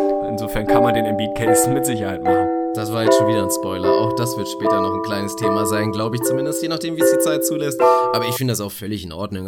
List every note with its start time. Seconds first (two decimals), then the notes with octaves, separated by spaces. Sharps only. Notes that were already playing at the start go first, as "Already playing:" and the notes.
Already playing: D4 G4 D5 G5
0.67 D4 G4 D5 G5
1.46 E4 B4 F#5
2.26 E4 B4 F#5
3.05 E4 G4 C5 E5 B5
3.84 E4 G4 C5 E5 B5
4.62 E4 A4 E5 B5 D6
5.42 E4 A4 E5 B5 D6
6.21 E4 G4 C5
7.00 E4 G4 C5
7.79 F#4 B4 E5 A5 D6